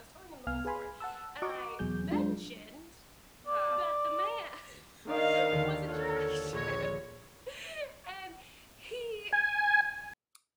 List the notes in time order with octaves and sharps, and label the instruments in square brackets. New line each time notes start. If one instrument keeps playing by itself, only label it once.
[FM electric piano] C2 B3 F5 G#5 F6
G#4 B4 F5 G#5 B5 C6
F#5 A5 E6
F#4 D#5 F#5 A#5 C#6 D6
E2 B2 F#3 G#4 G6
F#3 G#3 D4 F4
[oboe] D5
[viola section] D#3 F5 [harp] D4 D5 D#5
[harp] D#2 D3
[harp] F4 F5 F#5 [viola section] A4 C#5
[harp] A#1 A#6 [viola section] C#5
[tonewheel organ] G#5